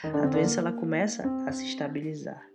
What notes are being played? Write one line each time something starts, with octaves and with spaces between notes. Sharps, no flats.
D#3 D#4
D3 D4
C4
D3 D4
A#3
C4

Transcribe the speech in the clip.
a doença ela começa a se estabilizar.